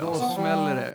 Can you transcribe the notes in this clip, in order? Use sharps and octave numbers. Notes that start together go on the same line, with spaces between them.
G#2
D#3
B3
F3
G3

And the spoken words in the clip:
då alltså. smäller det.